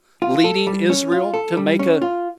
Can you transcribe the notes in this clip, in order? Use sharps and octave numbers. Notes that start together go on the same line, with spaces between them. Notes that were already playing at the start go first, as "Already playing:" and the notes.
F4
A4
G3
C#4
F4
A4
G3
C#4
F4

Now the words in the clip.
leading Israel to make a,